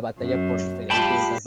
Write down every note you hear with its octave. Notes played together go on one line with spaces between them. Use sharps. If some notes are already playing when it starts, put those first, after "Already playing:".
F#2
G#3 F4 G4 G5 A5 B5